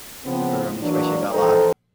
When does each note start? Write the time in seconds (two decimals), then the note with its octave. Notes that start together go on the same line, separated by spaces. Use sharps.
0.24 C#3 F3 B3 C4
0.81 E3 F#3 A#3 D4
1.31 A#1 E3 D#4 A4 C5 G5